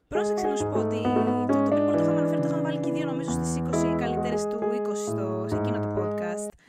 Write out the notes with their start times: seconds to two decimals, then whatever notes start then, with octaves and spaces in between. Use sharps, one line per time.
0.15 G#3 G#4
0.37 F#4
0.44 G#4
0.60 G#2
0.75 A3
1.05 G#2 B3
1.16 A3
1.27 B3
1.49 G#3 C#4
1.72 D4
1.94 E3
2.38 C#3
2.83 E3
3.28 E2
3.73 G#3 E4
4.03 F#4
4.17 G#3
4.32 G#4
4.62 G#3 G#4
5.07 A2
5.52 G#2
5.97 G#3